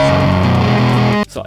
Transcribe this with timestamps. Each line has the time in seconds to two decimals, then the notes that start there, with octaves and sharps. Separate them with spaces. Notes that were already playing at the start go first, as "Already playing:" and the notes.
Already playing: C#3 D#5
0.08 F#2
0.26 F#2
0.43 B2
0.61 G#3
0.79 B2
0.97 G#3